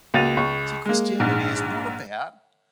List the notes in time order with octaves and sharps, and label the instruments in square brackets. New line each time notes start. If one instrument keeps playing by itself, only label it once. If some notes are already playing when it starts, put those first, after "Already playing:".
[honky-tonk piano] C#2 A#3 F#4 A6 D#7 F7
C#2 C#6
G#3 A#3
A#1 G#2